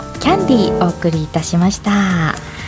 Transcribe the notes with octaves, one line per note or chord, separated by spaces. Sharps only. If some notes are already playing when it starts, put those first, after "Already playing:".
D#3 F#3 A3 D#4 A4